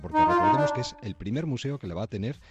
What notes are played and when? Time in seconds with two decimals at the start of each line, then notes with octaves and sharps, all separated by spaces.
0.14 D#4
0.28 F4
0.42 D#4
0.56 D4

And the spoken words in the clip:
porque recordemos que es el primer museo que le va a tener